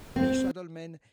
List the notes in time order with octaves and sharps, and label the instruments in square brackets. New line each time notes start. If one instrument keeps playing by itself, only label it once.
[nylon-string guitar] C4